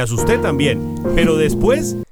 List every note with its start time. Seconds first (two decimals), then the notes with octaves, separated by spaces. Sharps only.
0.18 F2 D#3 A#3 A#4
0.61 F2 D#3 A#3
1.04 A#2 F3 G#3 C5
1.48 A#2 F3 G#3